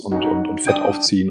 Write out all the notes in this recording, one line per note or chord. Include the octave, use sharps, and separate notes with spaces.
D#4 F#4
D4 G5 D#6